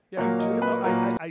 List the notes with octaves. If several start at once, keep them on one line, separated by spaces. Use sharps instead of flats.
A#2 F#3 A#3 C#5
D#5
B4
A#2 F#3 A#3 A#4